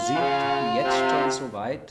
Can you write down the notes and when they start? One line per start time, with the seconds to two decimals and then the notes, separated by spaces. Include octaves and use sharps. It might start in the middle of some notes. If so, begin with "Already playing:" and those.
Already playing: F4
0.14 E3
0.20 C#3
0.85 C3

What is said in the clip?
sind jetzt schon so weit,